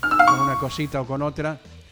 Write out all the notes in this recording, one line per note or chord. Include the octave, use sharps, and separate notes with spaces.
F6
E6
F5
C#6